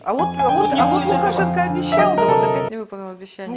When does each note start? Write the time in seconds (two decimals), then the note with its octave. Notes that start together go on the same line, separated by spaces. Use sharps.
0.19 F2 G#5
0.39 G#5
0.48 D3 G5
0.78 F2 F5
1.09 F3
1.38 F2
1.68 D3
1.92 E5
1.98 F#3 D#5
2.18 A#4
2.28 C3 A4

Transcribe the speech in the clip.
А вот, вот, Вот не а вот Лукашенко обещал, да вот опять не выполнил обещание.